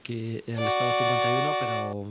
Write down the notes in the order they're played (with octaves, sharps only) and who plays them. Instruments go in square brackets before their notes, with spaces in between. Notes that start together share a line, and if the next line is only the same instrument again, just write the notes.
[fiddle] F#4 D5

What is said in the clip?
que el estado 51, pero